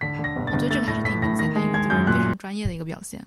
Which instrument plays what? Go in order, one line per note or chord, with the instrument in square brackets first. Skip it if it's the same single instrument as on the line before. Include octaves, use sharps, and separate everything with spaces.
[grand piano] D3 B6
D3
A#6
G1
A6
G1
A3 A6
A2 A#6
A2 B6
A2 A#6
D#3 A#6
G#3
G#3 G#6
F#2 G6
A#2 F#6